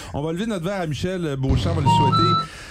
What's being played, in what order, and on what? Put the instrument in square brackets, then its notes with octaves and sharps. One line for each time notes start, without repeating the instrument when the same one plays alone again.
[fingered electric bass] B1 E2 B2
F#2 C#3
[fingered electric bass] A2 D#3 F#3 [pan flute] A#5
[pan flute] E6